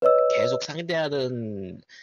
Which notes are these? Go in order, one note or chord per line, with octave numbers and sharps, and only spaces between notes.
B4 C#5 D#5 E6